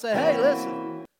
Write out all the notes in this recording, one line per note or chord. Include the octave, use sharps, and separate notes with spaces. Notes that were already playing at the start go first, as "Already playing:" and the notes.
E3 A#3 C4 C#4 F#4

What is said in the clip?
say, hey, listen,